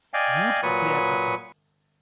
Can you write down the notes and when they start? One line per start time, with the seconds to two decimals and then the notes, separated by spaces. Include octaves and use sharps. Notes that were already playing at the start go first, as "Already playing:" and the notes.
0.14 D5 D#5 F5 G5 G#5
0.63 A#2 F#3 B4 C#6 D#6